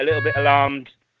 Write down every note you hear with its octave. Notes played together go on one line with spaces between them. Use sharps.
A2 C#5
A2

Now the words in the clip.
a little bit alarmed.